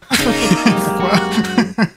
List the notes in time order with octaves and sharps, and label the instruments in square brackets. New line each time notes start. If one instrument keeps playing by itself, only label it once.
[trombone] C#3 [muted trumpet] A#3 [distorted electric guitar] D#4
[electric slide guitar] F#2 G#3 [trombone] G4
[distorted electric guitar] F#4